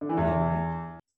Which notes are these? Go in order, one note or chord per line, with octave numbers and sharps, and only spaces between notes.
D3
E3
E2